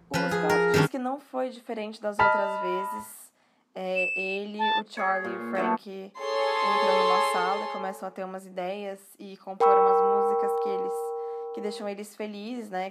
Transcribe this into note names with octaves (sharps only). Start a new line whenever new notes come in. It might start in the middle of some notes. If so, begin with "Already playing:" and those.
F3 B4
G#4
A#4
D#3 G3 A#3 C#4 D4
D#5 A5 B5 F6 B6
E7
A5
G#4 C#5
A#2
A#2 D3 A3 B3
G#4 A4 C#5 C6
A#4 G5 B5 C#6 E6